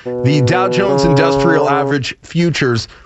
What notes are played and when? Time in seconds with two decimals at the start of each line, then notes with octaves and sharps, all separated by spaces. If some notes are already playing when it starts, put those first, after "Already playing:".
0.06 B2
0.88 C#3
1.61 D3
1.69 C#3